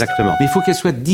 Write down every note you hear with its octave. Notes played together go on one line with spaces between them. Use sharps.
F#5